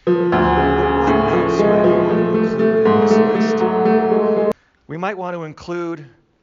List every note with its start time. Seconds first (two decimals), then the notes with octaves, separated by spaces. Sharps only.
0.07 F3
0.32 D2
0.57 C#3
0.83 C#3
1.07 A2
1.33 F3
1.59 G#3
1.84 F3
2.09 A3
2.34 A3
2.59 A3
2.85 G#2
3.11 A3
3.35 A3
3.60 F#3
3.85 A3
4.11 G#3
4.37 G#3